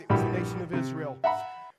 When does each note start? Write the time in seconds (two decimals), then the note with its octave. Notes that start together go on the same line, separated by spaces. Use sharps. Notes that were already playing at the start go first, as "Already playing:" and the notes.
0.10 A#1 G2 E4 F#4 G4 B5
0.73 C3
1.24 E5 F#5 A#5 B5